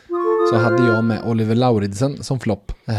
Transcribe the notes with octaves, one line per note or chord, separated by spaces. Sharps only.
F4 D#6
C#6
A4
F4 D#6
C5 F6 F#6
F4
F6